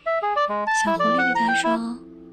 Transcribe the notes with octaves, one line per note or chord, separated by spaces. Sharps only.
E5
G#4
D5
G#3
A5
E4
D5
F#5
A#5
G5
E4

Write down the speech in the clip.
小狐狸对他说